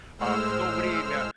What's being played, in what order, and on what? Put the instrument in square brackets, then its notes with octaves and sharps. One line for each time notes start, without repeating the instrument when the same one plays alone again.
[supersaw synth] A2 G#3 C5 E6 F6